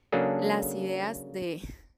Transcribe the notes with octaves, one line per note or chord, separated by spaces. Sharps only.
C#3 F#3 A#3 D4 G#4 A4